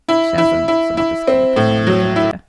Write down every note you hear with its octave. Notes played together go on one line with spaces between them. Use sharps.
E4
E4
E4
E4
C4
A2
F#3
E4